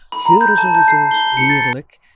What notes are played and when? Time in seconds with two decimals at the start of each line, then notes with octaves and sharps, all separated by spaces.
0.12 B5
0.26 A#5
0.41 G6
0.58 A5
0.75 G6
0.88 C7
1.11 G7
1.37 C#7
1.49 A6